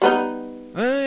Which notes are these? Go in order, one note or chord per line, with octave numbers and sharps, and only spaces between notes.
G3 B3 D#4